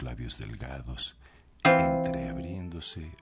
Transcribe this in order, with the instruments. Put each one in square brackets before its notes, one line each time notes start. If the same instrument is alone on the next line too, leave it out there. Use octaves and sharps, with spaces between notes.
[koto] E3 C4 F4